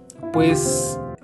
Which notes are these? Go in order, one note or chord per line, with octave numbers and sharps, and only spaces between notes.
E4
E1 D2 D3 F4
G4
C4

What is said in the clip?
pues